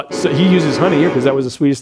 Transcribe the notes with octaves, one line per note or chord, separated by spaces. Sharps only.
F2 G#2 B2 D3 D#3 F#3